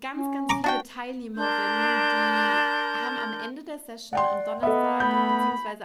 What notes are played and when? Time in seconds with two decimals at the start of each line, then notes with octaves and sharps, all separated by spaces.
0.15 C#4
0.49 A#5 C#6 D6
0.64 D4 F#4 G5
1.35 D4 A#4 C6 G6
4.13 D5 F#5 G5 C6
4.63 B3 A4 D#5 E5
5.00 A3 B5 G6